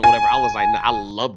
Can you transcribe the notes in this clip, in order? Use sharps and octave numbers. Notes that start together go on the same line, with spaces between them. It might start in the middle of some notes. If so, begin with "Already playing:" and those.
G#5